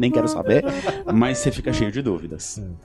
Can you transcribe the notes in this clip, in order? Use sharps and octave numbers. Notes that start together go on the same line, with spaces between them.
D#4
C5
C#4
G4
F4
D5
D#4